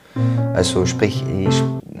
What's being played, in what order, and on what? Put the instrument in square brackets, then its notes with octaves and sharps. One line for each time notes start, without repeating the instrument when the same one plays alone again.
[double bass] A#2 [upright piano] C4
[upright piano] C#4
C4
[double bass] B2
C3
[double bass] C3 [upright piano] A3